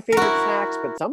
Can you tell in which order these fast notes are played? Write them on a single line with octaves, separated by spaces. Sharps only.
A#4 F#4 E4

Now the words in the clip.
favorite snacks, but some